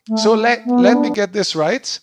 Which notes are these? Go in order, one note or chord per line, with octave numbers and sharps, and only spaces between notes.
A3
B3
B3
D4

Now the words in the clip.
So let, let me get this right.